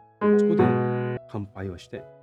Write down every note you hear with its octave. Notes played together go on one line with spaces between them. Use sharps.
G#3
B2